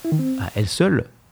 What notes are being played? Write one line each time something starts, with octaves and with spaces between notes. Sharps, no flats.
E4
D#3
C4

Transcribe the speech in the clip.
à elle seule